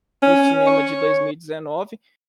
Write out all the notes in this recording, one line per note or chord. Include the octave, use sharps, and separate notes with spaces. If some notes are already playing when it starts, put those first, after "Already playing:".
C#4
C#5